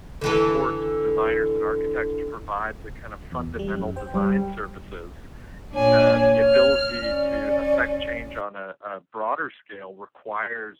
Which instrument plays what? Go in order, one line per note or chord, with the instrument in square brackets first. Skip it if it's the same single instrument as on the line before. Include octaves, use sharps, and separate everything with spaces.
[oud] D3 E3 A4
[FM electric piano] E2
G3
F#2
C5 G5
[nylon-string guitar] G3
[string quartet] A#2 D4 G#5 [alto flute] C#5
[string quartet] F6
[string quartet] C#4 [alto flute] D5